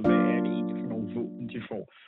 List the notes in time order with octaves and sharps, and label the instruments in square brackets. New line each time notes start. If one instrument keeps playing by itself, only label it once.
[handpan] F#3 A#3 D4 F4 D5 F5